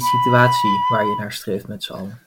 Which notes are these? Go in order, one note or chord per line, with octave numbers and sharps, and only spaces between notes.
B5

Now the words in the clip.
situatie waar je naar streeft met z'n allen.